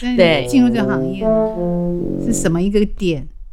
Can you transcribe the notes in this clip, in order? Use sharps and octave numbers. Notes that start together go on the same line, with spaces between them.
B2
C3
A3
F3
F#1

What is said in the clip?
对进入这个行业呢，是什么一个点？